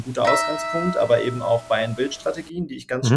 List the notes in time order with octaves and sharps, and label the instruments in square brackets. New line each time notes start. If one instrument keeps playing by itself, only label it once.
[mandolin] D#4 E5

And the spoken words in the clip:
guter Ausgangspunkt, aber eben auch Buy-and-Build-Strategien, die ich ganz mhm.